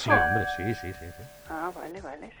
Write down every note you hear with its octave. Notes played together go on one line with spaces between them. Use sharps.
D5 F#5 G6 G#6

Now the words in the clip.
Sí, hombre, sí, sí, sí. sí. Ah, vale, vale, sí.